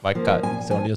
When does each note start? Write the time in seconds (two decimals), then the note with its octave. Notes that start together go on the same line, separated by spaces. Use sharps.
0.15 F3 A#3
0.43 A#2 G#5
0.70 F3 G#5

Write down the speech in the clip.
vaikka se on jo